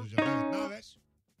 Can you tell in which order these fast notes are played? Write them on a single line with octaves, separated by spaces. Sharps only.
D#4 C#5 C#4